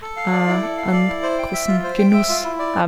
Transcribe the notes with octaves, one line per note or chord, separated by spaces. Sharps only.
A4
F5
D5
E4
A4
F5
D5
E4
C5
G5
E5
F4
C5
G5
E5
F4
E4
D5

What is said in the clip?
äh, einen großen Genuss auch